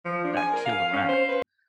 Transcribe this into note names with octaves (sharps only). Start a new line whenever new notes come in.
F3
D4
G#5
A#4
F5
C#4
C5
B4